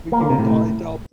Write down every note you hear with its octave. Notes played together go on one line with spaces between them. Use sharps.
A#3
D3
C3
A2